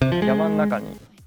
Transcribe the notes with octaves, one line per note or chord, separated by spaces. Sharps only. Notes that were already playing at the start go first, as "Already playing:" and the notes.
C3
F3
G#3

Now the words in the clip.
山の中に